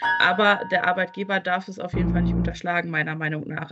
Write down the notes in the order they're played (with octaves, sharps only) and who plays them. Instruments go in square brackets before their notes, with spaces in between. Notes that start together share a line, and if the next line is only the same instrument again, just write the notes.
[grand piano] A#5 F#6 G#6
[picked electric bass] A#1 E3 F3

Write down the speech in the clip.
Aber der Arbeitgeber darf es auf jeden Fall nicht unterschlagen, meiner Meinung nach.